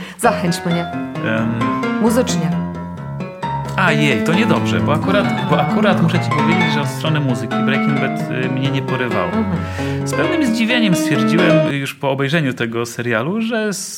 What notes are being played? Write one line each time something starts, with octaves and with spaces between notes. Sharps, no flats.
F2 D#5
F#3
F2 F5
C3
D#3
C2
C3 C6
A#3
F2
F3
F2
F2
C#2
F#3
C#2 A#5
C#2
A3
A3
A2 A5
A2
F2
D#3
C3 F#5
A5
F2 F#5
A3
A#2
A#2 F5
C6
A3 A#5
F#5
C3 A5
C3
C3
C3
A3 F#5
A3 F#5
F#5
D#3 F5
D#3
F#3
C3
F#3
F#3
F#2
F#2
C#3
F#2
C5
D#4 C#5
F#3
D#4
D#4
A3
D#4 C#5
D#5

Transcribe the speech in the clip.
Zachęć mnie. Um, Muzycznie. A jej, to niedobrze, bo akurat, bo akurat muszę ci powiedzieć, że od strony muzyki Breaking Bad y, mnie nie porywało. Mhm. Z pewnym zdziwieniem stwierdziłem już po obejrzeniu tego serialu, że